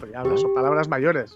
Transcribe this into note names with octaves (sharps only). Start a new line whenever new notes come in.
G4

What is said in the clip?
pero ya habla- ¿no? Son palabras mayores.